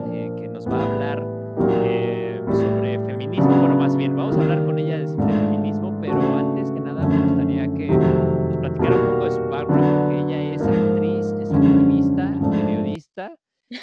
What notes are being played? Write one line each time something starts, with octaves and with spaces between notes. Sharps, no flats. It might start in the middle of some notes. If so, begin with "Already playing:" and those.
Already playing: A#2 F3 A#3 D4
A2 E3 G3 B3
A#2 F#3 A#3 D#4 G4
A2 E3 G3
C#3 F#3 B3 D4
D#3 G3 A#3
G#2 E3 A3 D4 F4
C#3 E3 A3 D4 F#4
F#2 D3 F3 A3 C#4
F2 C3 D#3 F#3 A3
B2 G3 A#3 D#4 F#4
D3 F#3 B3 D4
G#2 F3 A#3 D#4
F#2 D3 F3 G#3 C#4
G#2 F3 A3 D4